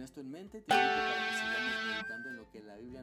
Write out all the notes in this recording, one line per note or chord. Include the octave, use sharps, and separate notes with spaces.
A3 G4 A4 F#5 G5 G6